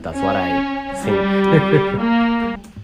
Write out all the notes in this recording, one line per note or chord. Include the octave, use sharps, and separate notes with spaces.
C#4
G3
A#3